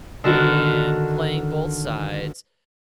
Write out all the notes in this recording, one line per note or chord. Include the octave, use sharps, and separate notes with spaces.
D3 D#3 F#4